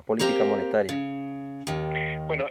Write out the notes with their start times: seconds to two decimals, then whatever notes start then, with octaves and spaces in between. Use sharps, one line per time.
0.19 A#3 C4 G4 A#4 A#5
0.89 C#3
1.67 D#2 D#3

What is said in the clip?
política monetaria. Bueno,